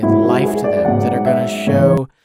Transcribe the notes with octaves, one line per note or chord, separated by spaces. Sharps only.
G#2 F#3 E4
F#4
G#4
D5
G#2 F#3 F#5
E5
G#2 E3 C#5